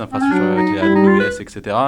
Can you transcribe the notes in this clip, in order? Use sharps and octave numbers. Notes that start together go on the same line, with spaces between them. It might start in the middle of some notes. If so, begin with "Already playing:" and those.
C4
C#4
F#3 D4
D#4
G3 E4
D#4
F4
B4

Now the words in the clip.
infrastructure avec les AWS, etc.